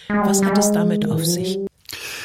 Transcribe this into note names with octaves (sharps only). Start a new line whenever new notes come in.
G#3
G3
G3
G#3
D#3
E3
F3
F#3
G3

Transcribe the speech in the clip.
Was hat es damit auf sich?